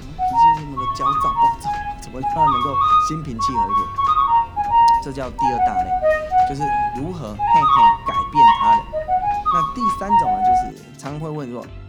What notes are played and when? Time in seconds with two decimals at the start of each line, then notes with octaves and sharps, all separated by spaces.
0.19 F#5
0.33 A#5
0.77 C#6
1.00 C#6
1.06 D#6
1.21 C#6
1.36 A#5
1.64 G#5
2.23 G#5
2.38 A#5
2.46 D#6
2.52 C#6
2.73 C#6
2.81 D#6
3.39 C#6
3.54 A#5
3.69 C#6
3.98 C#6
4.08 D#6
4.18 C#6
4.27 A#5
4.56 G#5
4.70 A#5
5.39 A#5
5.44 G#5
5.58 F#5
5.72 F#5
5.87 F#5
6.02 D#5
6.31 F#5
6.60 G#5
7.39 G#5
7.47 A#5
7.62 D#6
7.69 C#6
7.76 A#5
8.06 C#6
8.35 A#5
8.48 C#6
8.61 A#5
8.93 D#5
9.08 F#5
9.22 G#5
9.46 D#6
9.51 C#6
9.80 C#6
10.09 A#5
10.25 F#5
10.39 F#5